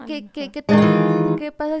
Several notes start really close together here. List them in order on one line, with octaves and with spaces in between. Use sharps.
G#3 D#3 F4 E3